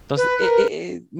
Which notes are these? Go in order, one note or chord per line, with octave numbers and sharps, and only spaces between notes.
B4
B4
A#4